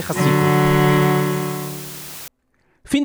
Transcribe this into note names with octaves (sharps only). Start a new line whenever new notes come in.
D3 F#3